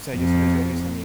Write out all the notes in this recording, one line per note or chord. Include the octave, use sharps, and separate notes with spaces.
F2